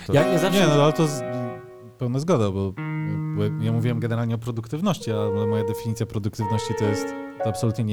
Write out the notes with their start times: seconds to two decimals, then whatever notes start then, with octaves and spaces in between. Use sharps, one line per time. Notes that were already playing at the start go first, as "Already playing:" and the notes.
0.18 C4 F#4 D#5
2.78 D#3
5.02 A#4
6.41 A4 A#4 A#5
6.84 C#4
7.40 C#5 F#5